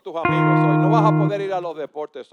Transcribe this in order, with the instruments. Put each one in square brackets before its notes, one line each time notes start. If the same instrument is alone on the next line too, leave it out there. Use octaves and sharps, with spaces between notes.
[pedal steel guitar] D#3 F4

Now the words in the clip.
tus amigos hoy. No vas a poder ir a los deportes